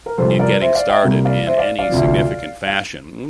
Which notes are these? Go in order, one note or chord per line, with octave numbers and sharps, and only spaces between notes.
A#4
F2 C3 G3 A4 C5
A#4 D5
C5 E5
D5 F5
E5 G5
C2 C3 G3 A#3
D5 F5
C5 E5
D5 F5
D5 F5
D2 C3 F3
F5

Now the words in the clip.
in getting started in any significant fashion.